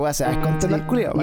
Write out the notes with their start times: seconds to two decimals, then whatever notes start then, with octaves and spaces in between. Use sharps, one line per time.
0.25 D#3
0.41 D#3